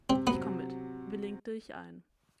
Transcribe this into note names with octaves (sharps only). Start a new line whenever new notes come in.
C3 C4
F#3 B3 C4
C3